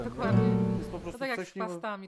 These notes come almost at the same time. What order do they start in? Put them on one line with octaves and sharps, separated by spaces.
G3 A#2 F#3 A3